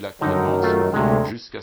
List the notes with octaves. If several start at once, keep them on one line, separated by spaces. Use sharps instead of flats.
F#2 D3 D#3 F#3 D#4
A3 F4
D2 C3 G#3 A3